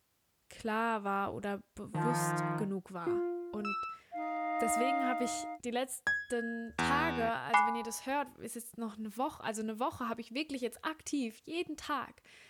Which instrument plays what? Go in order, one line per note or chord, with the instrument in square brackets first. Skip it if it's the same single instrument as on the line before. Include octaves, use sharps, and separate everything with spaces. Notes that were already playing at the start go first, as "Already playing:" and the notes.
[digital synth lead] D#3 [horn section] F3
[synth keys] F4
E6
[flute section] D#4 F5
[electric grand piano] G#6
E2
[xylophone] G#5 B5 D6 F#6 C7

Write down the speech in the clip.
klar war oder bewusst genug war. Und deswegen habe ich die letzten Tage, also wenn ihr das hört, ist jetzt noch eine Woche, also eine Woche habe ich wirklich jetzt aktiv jeden Tag